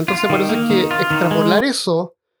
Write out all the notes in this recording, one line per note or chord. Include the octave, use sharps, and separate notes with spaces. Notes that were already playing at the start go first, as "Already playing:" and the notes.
F4
D#3
A#3
D#3
F4
D#3
G#3